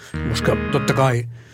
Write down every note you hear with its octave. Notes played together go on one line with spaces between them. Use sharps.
D#2
G#3
C#3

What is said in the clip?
Koska totta kai